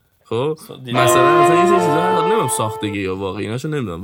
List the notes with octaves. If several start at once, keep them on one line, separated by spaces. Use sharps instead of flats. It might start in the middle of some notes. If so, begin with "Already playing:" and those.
F4 D#5
A4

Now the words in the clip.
خب؟ مثلا اصلا یه سری آره. چیزا حالا نمی‌دونم ساختگی یا واقعی ایناشو نمی‌دونم.